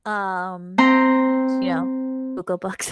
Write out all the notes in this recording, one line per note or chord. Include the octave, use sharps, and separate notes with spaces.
C4 A#5 C6